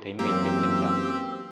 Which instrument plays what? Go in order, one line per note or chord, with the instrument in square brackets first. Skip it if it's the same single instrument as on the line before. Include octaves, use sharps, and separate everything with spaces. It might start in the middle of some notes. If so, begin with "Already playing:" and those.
[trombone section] F#2 E3 [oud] A#3 [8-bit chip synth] C4 G4 [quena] E6